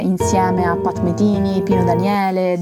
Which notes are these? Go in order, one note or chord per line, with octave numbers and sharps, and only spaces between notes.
A2 A#4
G3
A2
G3
A#2 A#4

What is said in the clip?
insieme a Pat Metini, Pino Daniele,